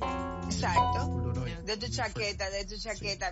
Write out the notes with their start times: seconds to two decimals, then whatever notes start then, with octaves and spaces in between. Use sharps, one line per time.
0.02 F2 F#3 C4 C#4
0.76 B4 F#5